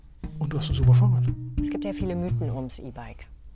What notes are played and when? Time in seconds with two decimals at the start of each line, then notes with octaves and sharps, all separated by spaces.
0.24 D#3
0.70 E2
0.83 B2
1.28 D#4
1.58 D4
2.00 F#2
2.28 A#2